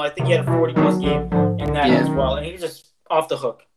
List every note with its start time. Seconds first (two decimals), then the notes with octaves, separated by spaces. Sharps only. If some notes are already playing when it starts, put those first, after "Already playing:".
0.19 C3 D#3 F#3
0.47 B2 E3
0.76 D#3 F#3 B3 D4 F#4
1.04 A#1 D3
1.32 G#2 D3 F3
1.61 C2 D3
1.88 B2 D#3 F#3 A3 C#4
2.17 C#2